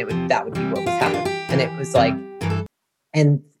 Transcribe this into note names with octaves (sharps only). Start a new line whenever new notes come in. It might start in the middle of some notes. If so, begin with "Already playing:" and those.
Already playing: G4
E2 C3 F3
C3 E3 G3
G4
F4
E3 A#3 D4 G4
F4
G4
A2 E3 A#3
F2 C3 E3 G3
G2 E3 A3 A#4
A4